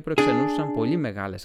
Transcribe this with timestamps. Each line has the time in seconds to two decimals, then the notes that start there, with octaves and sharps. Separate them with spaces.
0.18 D4 G#4